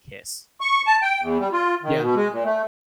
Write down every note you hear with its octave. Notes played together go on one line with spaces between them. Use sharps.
C#6
A5
G5
E2
G3
F4
D#3
B2
G#3
A#2
A3